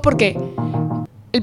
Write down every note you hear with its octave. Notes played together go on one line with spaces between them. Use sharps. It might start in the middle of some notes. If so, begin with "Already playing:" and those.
D#3
C3 F3
C3 F3
A#2 D#3
A#2 D#3
A#2 D#3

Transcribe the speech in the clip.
porque el